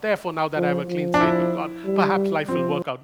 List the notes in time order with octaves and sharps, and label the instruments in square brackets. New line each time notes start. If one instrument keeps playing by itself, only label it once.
[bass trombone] F3
F3
[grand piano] D4
E4
[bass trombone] G3
[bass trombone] F3 [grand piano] C4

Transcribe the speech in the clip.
Therefore, now that I have a clean slate with God, perhaps life will work out.